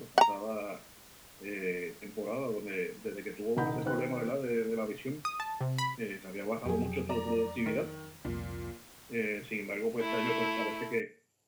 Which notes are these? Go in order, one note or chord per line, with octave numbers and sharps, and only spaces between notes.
F#5 A#5
D#1 C2 D#4 B5 G6
D#3 C4 B4 F#6
D#6
A5
C3
B5
F2 F#3 G4 G#4
D5 A#5
D#3
C2 F2 A#2
A3 E4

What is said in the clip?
la pasada eh, temporada, donde desde que tuvo ese problema ¿verdad? De, la visión, eh, se había bajado mucho su productividad. Eh, sin embargo, pues este año pues parece que